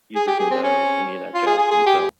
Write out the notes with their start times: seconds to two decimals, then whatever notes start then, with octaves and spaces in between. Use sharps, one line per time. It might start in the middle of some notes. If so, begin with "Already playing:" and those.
0.15 G#4
0.27 G4
0.39 G#4
0.51 C4
0.63 C#4
1.34 F4
1.47 G#4
1.58 G#4
1.71 G#4
1.86 G4